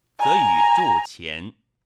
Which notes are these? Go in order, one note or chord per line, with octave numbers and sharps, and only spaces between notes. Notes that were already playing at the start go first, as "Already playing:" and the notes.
G#5 A#5